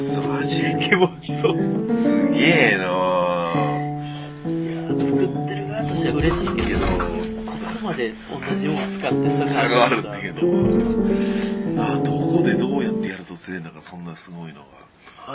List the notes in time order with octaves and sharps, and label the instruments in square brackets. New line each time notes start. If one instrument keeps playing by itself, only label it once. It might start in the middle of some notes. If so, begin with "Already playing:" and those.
Already playing: [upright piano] C#3
D3
C#3
D3
E3
D3
D3
D3
E3
G3
A3
A#3
D4
C#4
E3
D3
D3
E3
C#3
C#3
C#3
C#3
D3
D3
E3
E3
F3
G3
A#3
A3
G3
C#3
D3
F3
G3
A3
A#3
A3
G3
G3
E3
D3
C#3
D3
D3
E3
F3
G3
G3
A3
A3